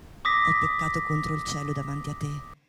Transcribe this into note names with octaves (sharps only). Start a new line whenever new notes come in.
D6 D#6 A#6 B6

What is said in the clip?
ho peccato contro il cielo davanti a te,